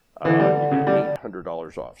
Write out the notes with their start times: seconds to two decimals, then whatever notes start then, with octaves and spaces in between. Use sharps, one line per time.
0.25 D3 E3
0.40 G3
0.71 C#3
0.87 G3